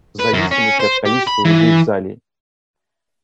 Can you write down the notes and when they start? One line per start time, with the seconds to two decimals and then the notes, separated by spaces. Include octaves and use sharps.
0.19 B4
0.33 F#2
0.51 C#4
0.80 C5
1.06 G4
1.28 B5
1.45 E3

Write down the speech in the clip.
в зависимости от количества людей в зале?